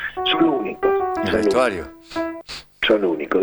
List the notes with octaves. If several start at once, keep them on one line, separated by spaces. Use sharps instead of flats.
F#4
G4
F#4
E4
E4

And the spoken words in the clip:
son únicos. El son vestuario. son únicos.